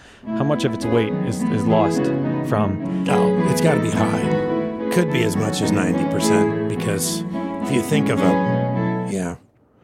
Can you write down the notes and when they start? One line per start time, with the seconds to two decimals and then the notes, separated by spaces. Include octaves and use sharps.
0.24 B2 A3 E4
0.52 G#3 B3 E4
0.80 A3 C#4 G#4 B4
1.08 D#3 F#3 B3
1.37 A2 E3 B3
1.65 E3 B3 E4 G#4
1.94 C#3 G#3 B3 F#4
2.22 A2 E3 B3 D#4
2.50 D#3 A3 D#4
2.79 C#3 F#3 C#4 E4
3.07 A2 F#3 C#4 G#4 B4
3.35 E3 B3 E4 G#4 B4
3.64 E3 G#3 D#4 A4
3.91 A2 F#3 B3 E4 A4
4.21 D#3 G#3 B3 F#4 B4
4.49 A3 E4 B4
4.77 A3 C#4 G#4 B4
5.05 E3 B3 E4 A4
5.33 D#3 F#3 C#4 F#4 A4
5.62 A2 E3 G#3 B3 D#4
5.90 E3 G#3 C#4
6.19 A3 E4 G#4
6.47 A2 E3 A3
6.74 E3 G#3 B3 F#4
7.04 F#3 A3 E4
7.31 G#3 C#4 E4
7.60 G#3 B3 E4
7.88 A2 E3 G#3 C#4
8.17 F#3 C#4 G#4 B4
8.45 B2 A3 C#4
8.74 F#3 B3 E4 A4